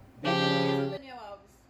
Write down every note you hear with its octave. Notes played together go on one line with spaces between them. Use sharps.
C#3 F3 G4